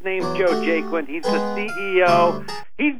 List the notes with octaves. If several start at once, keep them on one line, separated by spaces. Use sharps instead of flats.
E2 F#3 D6
A3 F#4 G4
G#3 B3 G#4 B4 G5
F5
D2 G3 C#5 E5 C6 D6
G#4 A5 A#5